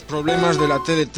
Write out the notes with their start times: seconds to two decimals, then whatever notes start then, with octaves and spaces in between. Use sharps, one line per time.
0.28 F#4
0.58 C6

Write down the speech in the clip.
problemas de la TDT